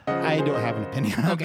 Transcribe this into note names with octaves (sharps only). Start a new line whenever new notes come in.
C#3 F3 D#5 F#5
F#4 A#4
G#4 C5
C5 D#5